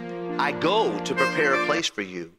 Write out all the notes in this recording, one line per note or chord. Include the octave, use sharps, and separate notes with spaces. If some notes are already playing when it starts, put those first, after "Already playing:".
Already playing: F3 A#3
F3
D4
F3
A#3
F3
D4
F3 C5
A#3
F3 D5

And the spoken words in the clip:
I go to prepare a place for you.